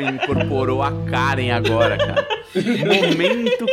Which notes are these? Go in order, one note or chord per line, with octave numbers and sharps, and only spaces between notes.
G#1 E3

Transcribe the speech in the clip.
incorporou a Karen agora, cara. Momento